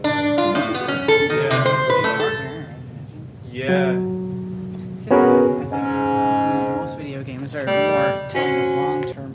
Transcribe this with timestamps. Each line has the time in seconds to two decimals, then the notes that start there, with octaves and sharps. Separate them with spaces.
0.04 D4
0.38 F4
0.55 A2
0.74 B3
0.88 C#4
1.08 A4
1.30 D#3
1.51 C3
1.66 C5
1.90 B4
2.04 A3
2.20 A4
3.69 F#3
5.11 B3 C#4 F#4 G#4 A#4 B4
5.71 G#2 C#4
7.67 G3 A3
8.35 C#4 F#4 C5 C#7